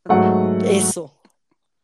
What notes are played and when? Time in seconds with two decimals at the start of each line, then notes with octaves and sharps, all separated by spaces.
0.09 G#2 F#3 A3 F#5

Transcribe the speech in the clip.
Eso.